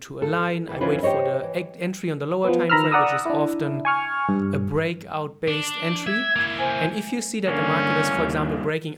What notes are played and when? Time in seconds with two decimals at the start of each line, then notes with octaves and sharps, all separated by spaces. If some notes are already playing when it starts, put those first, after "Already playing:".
0.21 F4 A4
0.68 D#2 E3 B4
0.81 D#2 E3 F3 C#4 F4 B4
1.03 G4 C5 C#5 D#5
1.43 E3
2.44 F3 B3
2.70 D#3 A#5 B5 E6 F6
2.91 D5 F#5 A#5 D#6 E6
3.26 D4 E4
3.85 G#5 C#6 F6
4.29 G2
5.48 D4
6.07 E5 G#6
6.36 A#3 E4
6.58 C5 G#5
7.48 G2 D3 A#3 C#4
8.17 D#2